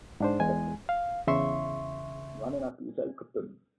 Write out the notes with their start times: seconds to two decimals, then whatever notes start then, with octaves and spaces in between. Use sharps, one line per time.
0.20 G#2 D4 C5
0.40 E2 G#3 G#5
0.89 F5
1.27 E2 C#3 E5 C6 C#6